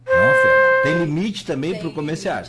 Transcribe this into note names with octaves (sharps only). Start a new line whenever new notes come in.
C5